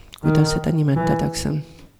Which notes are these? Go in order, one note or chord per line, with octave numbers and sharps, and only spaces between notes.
D#3
E3